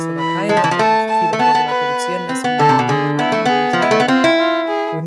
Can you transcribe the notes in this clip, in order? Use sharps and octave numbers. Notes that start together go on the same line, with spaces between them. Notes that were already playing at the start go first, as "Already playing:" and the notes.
Already playing: E3
B5
G#3 A5
F3
E3
F3
A3 A5
A5
A3
B3 A5
B3
B4
C4
B3
D3 A4
C3
B2
D3 G#4
B3 E4
A3
B3 G#4
F3
G#3 E4
A3
B3
C4 F4
E4
F4
G#4